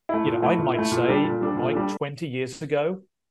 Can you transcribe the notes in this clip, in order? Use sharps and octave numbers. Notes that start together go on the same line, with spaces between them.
A3 E4
A#2
A3 E4
A#2
A3 E4
A#2
G3 D4 A4
A#2
G3 D4 A4
A#2
G3 D4 A4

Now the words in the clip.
you know, I might say, Mike, 20 years ago,